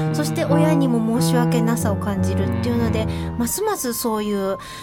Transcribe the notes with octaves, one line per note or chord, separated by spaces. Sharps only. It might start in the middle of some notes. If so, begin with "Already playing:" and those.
Already playing: D#3
E3
E3
F#2
F#2
E2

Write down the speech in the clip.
そして親にも申し訳なさを感じるっていうのでますますそういう